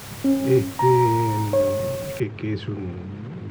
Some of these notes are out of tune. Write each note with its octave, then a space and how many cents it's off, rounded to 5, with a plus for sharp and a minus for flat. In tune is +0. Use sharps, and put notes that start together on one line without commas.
C#4 -35
A#5 +10
C#5 -30